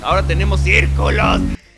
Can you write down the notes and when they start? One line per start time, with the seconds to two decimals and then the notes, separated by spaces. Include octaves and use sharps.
0.11 C#2
1.21 F1 D#2 F#3 C#4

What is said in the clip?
Ahora tenemos círculos.